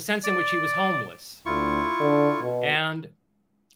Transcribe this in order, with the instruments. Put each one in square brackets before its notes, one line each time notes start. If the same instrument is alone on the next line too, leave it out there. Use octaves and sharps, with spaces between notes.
[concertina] D5
[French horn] D2 [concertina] E4 F4 C#6
[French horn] D3
B2